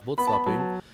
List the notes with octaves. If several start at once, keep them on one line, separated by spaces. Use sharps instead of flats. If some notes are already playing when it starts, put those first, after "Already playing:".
B3 B5
A5
B5
F#3 A5
A5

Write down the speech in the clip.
bootstrapping,